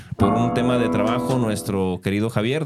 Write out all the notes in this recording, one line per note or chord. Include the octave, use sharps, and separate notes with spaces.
A#1 B3 E4 F5 C#6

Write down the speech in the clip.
por un tema de trabajo nuestro querido Javier.